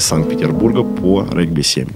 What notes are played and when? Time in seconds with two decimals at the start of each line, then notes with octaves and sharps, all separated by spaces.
0.10 E2 A3 B3
0.32 E2
0.54 C#3 G#3 A#3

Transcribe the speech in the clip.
Санкт-Петербурга по регби-7.